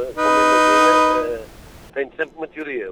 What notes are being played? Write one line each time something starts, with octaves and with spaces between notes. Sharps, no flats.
D#4 B4